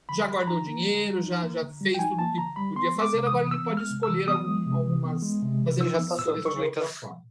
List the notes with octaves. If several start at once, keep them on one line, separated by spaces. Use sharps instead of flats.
D3 B5
G3
B5
D#4 A#5
A#3
D3
G3
D#4
A#3
D3
G3
G5
D#4 G#5
A#3 A5
D3 A#5
G3 B5
B3 C6
G#3
D6
C3
D#6
E3
B3 E6
G#3
F6
C3
E6
E3
B3 D#6
G#3
C3
E3
B3
G#3
C3
E3
D#4 E6
B3
A#2 E6
F#3
C#6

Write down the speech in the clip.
Já guardou dinheiro, já, já fez tudo o que podia fazer, agora ele pode escolher algum, algumas. Fazer já passou por muitas,